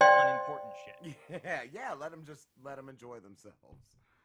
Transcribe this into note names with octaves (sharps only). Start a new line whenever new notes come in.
C5 D5 D#5 F5 G5 C6